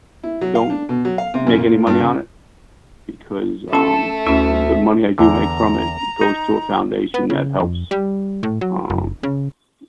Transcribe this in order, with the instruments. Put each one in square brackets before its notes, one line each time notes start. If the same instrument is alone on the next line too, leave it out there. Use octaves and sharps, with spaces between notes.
[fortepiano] E4
F#3
F5
D4
B2
F#3
F5
C3
F#2
A#2
G2
C#3
[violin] A3 [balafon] C#4 A5 [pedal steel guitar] A4
[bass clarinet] D2 [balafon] C#4 E4 [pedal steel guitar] E5
[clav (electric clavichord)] E2 D3 [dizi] A#5
[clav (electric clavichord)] D#4
[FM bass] B3
C#3
F2
G3
A2
F#3
F#1
C#3